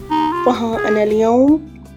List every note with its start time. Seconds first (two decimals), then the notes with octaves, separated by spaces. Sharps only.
0.11 D#4
0.32 F4
0.76 G#4